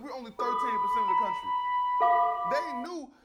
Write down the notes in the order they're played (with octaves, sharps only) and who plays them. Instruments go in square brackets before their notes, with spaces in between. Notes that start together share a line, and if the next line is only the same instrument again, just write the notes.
[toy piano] A4 D#6 [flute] B5
[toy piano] A#5
A4 F5 D6